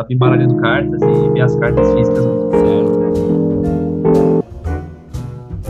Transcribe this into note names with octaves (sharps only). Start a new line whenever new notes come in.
F#4
C3 D#3 G#3 D#4 F4
C3 D#3 G#3 G#4 A#4
F3 A3 D4 A#4 C5
F3 A3 D4 G#4 A#4
E3 G#3 B3 D4
E3 G#3 B3 D4 G4 A4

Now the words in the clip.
Sabe, embaralhando cartas e ver as cartas físicas mesmo. Certo.